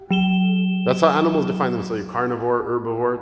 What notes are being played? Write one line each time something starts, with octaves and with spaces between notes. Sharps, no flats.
F#3 E7 G7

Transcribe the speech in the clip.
That's how animals define themselves. You're carnivore, herbivore.